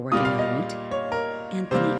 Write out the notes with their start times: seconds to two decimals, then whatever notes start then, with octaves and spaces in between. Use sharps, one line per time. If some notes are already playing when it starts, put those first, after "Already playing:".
0.12 A#2 G3 A#3 F4 D#6
0.25 F5
0.38 D#5
0.91 C#5
1.12 A#4
1.71 C3 G3 A#3 C5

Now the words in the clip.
working out? Anthony